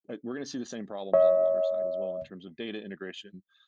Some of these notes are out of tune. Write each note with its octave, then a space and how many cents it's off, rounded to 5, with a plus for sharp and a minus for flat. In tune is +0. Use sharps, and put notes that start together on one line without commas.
C#5 +0 E5 -45